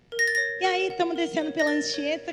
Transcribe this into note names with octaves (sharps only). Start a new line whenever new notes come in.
A#4
A#6
A6
C#5 A#6
A#4
F#5
A#4
C#5
A#6
A#4 A6
C#5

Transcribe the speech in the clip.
E aí estamos descendo pela Anchieta,